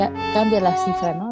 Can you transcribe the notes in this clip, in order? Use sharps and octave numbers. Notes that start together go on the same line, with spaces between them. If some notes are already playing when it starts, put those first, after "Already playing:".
Already playing: F#2 C#3
A4
F#4